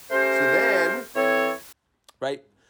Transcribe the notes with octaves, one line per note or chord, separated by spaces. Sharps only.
A3 C#4 G4 A#4 C5
E3 C4 A4 C#5